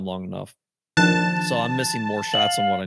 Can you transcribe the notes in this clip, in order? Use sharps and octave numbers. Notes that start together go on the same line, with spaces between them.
D#3 F3 D4 A5 F#6
F5 F#7